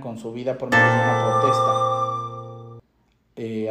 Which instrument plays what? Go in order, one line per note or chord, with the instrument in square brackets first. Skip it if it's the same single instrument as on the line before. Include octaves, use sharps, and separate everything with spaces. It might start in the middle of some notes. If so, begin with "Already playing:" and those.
[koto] A#2 A4 [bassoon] C4 [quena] D6